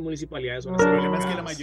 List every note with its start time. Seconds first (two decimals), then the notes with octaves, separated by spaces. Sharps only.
0.63 F#3
0.79 D4 A#4
0.98 B5